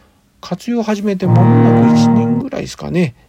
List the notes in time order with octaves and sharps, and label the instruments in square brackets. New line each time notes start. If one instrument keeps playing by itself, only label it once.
[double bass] A#2 D#3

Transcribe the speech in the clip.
活用を始めて間もなく1年ぐらいですかね。